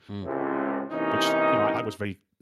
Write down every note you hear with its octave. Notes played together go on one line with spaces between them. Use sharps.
C#2 A2 C3
C3 E3 A#3 C#4 D#4